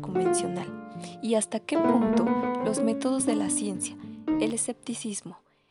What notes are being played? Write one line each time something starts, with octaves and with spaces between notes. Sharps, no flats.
F#4
F4
E4
B3
A#3
A3
A#3
B3
B3
C4
C#4
D4
D#4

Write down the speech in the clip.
convencional y hasta qué punto los métodos de la ciencia, el escepticismo,